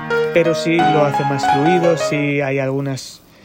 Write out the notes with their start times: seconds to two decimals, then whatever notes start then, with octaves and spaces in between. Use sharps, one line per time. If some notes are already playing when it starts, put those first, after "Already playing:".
Already playing: D#3 A#3
0.10 A#4
0.45 D#5
0.79 C#3 G#3 F#5
1.14 G#5
1.43 F#5
1.48 G#5
1.66 F#5
1.84 C#5
2.00 D#5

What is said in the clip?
pero sí lo hace más fluido, sí hay algunas